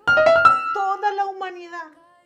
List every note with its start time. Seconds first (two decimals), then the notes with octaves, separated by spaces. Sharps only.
0.08 F6
0.17 D#5
0.26 E5
0.36 F6
0.45 E6